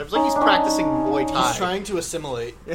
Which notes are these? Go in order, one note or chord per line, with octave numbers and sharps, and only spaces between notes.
C#4 D#4
D4
C#4 D#4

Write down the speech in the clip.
It's like he's practicing Muay Thai. He's trying to assimilate.